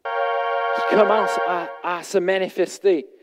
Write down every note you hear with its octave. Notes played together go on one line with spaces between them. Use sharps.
A#4 C#5 F5 G5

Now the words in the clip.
qui commence à, à, se manifester